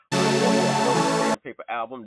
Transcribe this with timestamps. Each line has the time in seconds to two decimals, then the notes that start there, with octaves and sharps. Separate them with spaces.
0.12 C#3 F#3 A3 A5
0.95 E3 A3 C#4